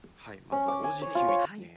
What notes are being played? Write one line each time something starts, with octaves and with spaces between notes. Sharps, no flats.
C#4
D6
G#5
C#5
F4
C#5